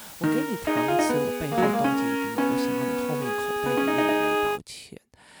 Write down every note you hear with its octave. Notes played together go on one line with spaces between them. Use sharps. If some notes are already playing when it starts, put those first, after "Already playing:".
D#3 A#4
D#4 G#4
D#4
F4
D#4
B3 G#4
A#3
F#3
G#3
A#3
C#4
A#4
B3 C#4
G#4
B3
C#4
D#4
D#4
D#4